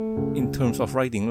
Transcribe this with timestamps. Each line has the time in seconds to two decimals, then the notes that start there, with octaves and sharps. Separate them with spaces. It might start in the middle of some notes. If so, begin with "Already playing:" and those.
Already playing: A3
0.16 C#2
0.40 C#2
0.65 C#2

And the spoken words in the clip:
in terms of writing.